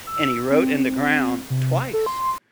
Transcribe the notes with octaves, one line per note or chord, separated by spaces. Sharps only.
E6
C4
C3
A4
C6